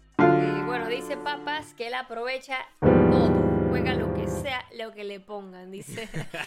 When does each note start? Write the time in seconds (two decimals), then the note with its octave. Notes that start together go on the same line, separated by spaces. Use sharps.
0.19 D3 F#3 F4 F5
2.82 D#2 G#2 B2 E3 F3 G3